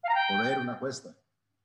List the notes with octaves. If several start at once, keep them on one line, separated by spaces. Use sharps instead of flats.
F5
A#5
G5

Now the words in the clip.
correr una cuesta.